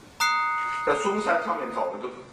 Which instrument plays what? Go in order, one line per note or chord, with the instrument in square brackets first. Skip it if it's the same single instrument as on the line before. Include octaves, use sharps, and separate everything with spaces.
[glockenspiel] A#5 D#6 F#6 C7 C#7